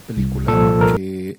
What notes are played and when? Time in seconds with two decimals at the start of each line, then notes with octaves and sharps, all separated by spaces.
0.17 C2
0.48 A#2 A4
0.53 F3
0.81 A#4